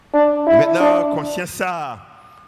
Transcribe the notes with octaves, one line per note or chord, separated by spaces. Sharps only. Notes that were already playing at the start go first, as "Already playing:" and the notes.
D4
E4
D4